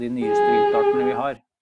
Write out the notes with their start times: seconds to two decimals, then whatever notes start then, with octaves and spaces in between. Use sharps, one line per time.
0.25 G#4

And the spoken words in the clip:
de nyeste viltartene vi har